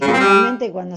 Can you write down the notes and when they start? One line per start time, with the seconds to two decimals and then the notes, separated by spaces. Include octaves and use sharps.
0.01 C#3
0.08 A#2
0.14 C4
0.20 G3